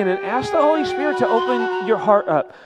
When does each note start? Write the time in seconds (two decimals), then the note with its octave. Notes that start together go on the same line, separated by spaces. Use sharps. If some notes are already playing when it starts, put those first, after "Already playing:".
Already playing: G4 G5
0.29 G#4
0.75 F#4 F#5
0.88 G5
0.99 G#5
1.12 B5
1.26 B5
1.35 C6
1.47 B5
1.58 A5
1.70 A#5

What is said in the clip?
and ask the Holy Spirit to open your heart up,